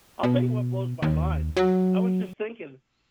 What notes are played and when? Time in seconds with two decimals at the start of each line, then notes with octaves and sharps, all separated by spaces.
0.23 B2
1.02 D#2
1.57 F#3